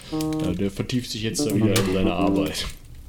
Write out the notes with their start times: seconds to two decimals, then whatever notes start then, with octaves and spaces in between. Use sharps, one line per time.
0.12 D#3
1.39 D3
1.50 G2
1.61 A2
1.87 F#2
2.03 A2
2.19 G2